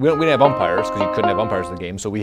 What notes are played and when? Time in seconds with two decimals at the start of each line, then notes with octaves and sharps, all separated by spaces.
0.11 G#4
0.44 C4 D#4
0.61 F4
0.78 D#4
1.00 D#4
1.23 F4